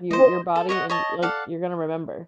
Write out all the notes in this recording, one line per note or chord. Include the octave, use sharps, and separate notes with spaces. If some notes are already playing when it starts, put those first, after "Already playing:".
C5 D#5
A4
C#5 D#5 F#5
C#5 D#5 A5
A4 D5 F5 F#5